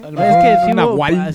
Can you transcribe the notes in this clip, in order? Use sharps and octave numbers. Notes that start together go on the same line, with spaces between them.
F5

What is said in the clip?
A lo Es que sí hubo, nahual.